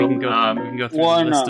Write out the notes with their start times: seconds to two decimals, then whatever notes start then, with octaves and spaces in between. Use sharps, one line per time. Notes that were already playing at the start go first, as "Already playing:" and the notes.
Already playing: C#4 F#4 C#5 D5
0.57 E4 B4 D5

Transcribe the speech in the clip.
we can go. Um, we can go through the list not?